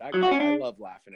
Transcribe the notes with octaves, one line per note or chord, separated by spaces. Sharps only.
F#3
F#4
C#4
D4